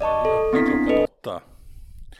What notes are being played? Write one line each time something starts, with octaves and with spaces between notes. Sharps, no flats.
D5 D#5 A5 C#6
A4
B3 C4 D4 E4 B6
D4
A4 B4 D#5